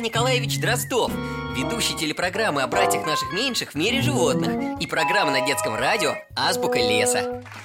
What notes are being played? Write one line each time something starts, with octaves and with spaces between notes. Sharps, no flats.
C#3
D2 A3 B3 C4 A#4 C#6
D#4 E4
D4
G3 B3 D#4 F4 G#4 D5
C5
C#6 G#6 C#7
D#2
B2
B3
E3
A#3
C#4
D#5 G#5 B5 E7
B3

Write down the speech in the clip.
Николаевич Дроздов Ведущий телепрограммы о братьях наших меньших в мире животных И программы на детском радио «Азбука леса»